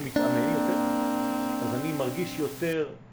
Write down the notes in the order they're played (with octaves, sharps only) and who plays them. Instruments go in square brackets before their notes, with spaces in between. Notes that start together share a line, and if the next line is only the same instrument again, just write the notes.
[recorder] A#3 [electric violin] C4 [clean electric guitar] D4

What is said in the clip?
מתאמן יותר, אז אני מרגיש יותר